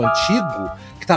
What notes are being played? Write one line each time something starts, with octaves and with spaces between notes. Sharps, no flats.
E5 G#5 D6 D#6 F6